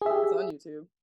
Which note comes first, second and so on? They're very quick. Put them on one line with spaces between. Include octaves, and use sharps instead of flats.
G#4 E5 G4